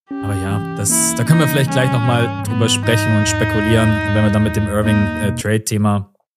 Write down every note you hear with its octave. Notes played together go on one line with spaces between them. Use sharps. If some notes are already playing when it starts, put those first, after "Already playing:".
C#4 G4
E3
A#3 E4
E3 D#4
G3 C#4
G#2
G#2 B3
G#2 D#4
E2
E2
G#3
E2
A#3 D#4
B2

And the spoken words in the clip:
Aber ja, das, da können wir vielleicht gleich nochmal drüber sprechen und spekulieren, wenn wir dann mit dem Irving-Trade-Thema